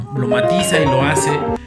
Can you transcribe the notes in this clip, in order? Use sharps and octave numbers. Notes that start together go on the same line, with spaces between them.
G#3
D#5
F4
F7
C#5
A#5
F#2
G4
A4
A#3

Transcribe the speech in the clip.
lo matiza y lo hace,